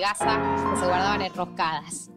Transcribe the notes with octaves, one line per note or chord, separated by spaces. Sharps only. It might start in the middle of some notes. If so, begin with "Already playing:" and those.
F1 F2 C#3 F3 G#3 G#5
A#5
C6
F1 F2 C#3 F3 G#3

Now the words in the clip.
gasa que se guardaban enroscadas.